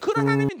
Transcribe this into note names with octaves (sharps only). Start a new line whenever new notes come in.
C#3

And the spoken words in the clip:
그런 하나님이